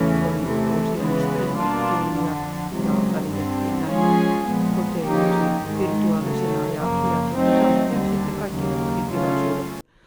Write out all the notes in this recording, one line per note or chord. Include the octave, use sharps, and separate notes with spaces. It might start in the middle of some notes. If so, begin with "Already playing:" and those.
Already playing: E2 C#3 E3 A3 C#4
C3 E3 A3
C#3 E3 G#3 B3
B2 G3 A#3 D4 F4
F2 D3 F3
C#2 C3 D#3 F#3
G2 D3 G3 C4
F3 G#3 C#4 F4 G#4
A#2 F3 G#3 B3
C#3 F3 A#3 D#4 G4
G#2 D#3 G#3
C#3 F#3 A3
F#2 C#3 F3 A#3
F#3 A3 C4 D#4
D#2 D3 G3
D#2 C#3 F#3 A#3
C#3 F#3 A3 C#4 F4